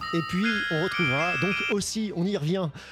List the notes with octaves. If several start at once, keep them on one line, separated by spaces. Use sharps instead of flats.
D#6 E6 A#6
F6 F#6 G#6 C7 D#7 G7
D6 F#6 C#7 D7 G7
G#6 C7 E7
D#7 F7 G7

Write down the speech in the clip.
Et puis on retrouvera donc aussi, on y revient,